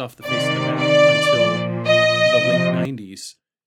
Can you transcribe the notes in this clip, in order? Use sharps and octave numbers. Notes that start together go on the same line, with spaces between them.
C3 D#3 D5
D5
A#2 F3
D#5
C3 F3